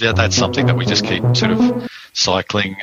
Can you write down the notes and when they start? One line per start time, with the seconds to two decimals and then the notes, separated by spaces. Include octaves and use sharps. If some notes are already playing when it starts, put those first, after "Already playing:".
0.12 F#2
0.37 B2
0.57 C#3
0.61 B2
0.87 G#2
1.04 A2
1.24 B2
1.42 A3
1.60 B3